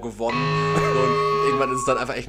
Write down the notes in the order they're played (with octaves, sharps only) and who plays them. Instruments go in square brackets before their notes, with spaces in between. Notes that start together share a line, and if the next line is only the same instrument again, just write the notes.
[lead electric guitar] G#4 B5 [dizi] C#6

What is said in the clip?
gewonnen. So, und, und irgendwann ist es dann einfach echt